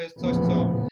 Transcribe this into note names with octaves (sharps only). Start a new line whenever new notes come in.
A#1 E2 A2 C#3 F3 B3